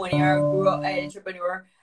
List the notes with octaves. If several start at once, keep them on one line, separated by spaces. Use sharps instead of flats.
D3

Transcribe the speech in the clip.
when you're a grow, an entrepreneur